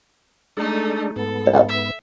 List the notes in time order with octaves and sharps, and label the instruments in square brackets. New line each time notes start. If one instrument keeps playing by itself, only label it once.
[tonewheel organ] G#3 D4 A4 [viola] A3 D#4
[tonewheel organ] G#2 B3 [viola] A4
[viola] E5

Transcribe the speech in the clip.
So,